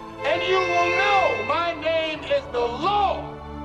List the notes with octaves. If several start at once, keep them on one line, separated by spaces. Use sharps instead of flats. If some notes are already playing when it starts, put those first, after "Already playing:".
A4 C5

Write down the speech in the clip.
And you will know my name is the Lord